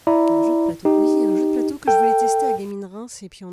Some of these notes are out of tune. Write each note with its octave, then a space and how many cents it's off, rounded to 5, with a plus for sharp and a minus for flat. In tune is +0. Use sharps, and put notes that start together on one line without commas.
E4 +0 D5 +0 A#5 +0
D#4 +0 G4 +0
A4 +25 G5 +0